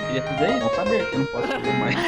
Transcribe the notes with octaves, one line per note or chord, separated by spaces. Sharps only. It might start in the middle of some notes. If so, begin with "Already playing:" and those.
Already playing: G#2 D#3 G#3 D#5
G5
F5
D#5
C#5
C5
C5
A#4
A#4
G#4
C3 G3 G#4